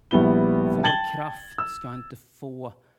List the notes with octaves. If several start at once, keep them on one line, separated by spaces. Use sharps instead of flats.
A#1 G3 B3 E4 G7
G5 A5 G#6 A6 F#7 G7
E6